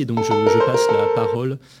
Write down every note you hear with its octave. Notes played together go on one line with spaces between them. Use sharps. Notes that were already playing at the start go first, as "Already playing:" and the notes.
A4
A4
A#4
C5
A#4
A4